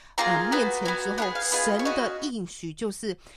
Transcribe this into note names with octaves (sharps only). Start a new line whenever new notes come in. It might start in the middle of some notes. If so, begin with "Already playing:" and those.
A#3 F4 G#4 A#5
B3 F#4
B3 F#4 G#5
B3 F4 G#4 F#5
F5
B3 F4 G#4 D#5
C#5
C#4 F#4 D#5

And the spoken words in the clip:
呃，面前之后，神的应许就是